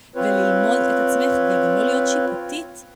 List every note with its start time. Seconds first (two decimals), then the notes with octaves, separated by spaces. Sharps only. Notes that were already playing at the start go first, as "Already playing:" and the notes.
0.15 C4 F4 B4 C#5